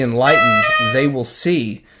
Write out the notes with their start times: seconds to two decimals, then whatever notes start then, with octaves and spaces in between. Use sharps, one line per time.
0.26 E5
0.63 D#5